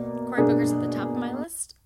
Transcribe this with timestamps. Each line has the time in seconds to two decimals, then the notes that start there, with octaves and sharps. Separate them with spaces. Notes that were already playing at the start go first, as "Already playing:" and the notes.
Already playing: B2 A#3 D5
0.38 B2 A#3 D4 G#4 D5